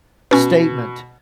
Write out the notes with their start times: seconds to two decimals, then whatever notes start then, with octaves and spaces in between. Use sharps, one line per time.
0.31 B2 C#4 B4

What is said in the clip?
statement,